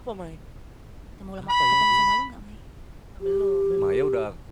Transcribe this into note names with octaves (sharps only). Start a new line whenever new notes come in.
B5
G4